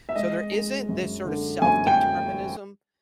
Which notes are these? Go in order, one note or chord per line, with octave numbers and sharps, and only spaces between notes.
E5
G#3 D#5
G#3
F#2
D3
F#2 G#5
G5